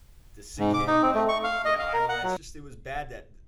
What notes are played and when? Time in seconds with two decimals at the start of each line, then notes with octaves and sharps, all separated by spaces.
0.59 G#2
0.74 D6
0.87 D#4
1.02 C4
1.14 A3
1.29 C#6
1.44 F5
1.65 D#5
1.79 F5
1.93 A#4
2.09 F#5
2.23 F#3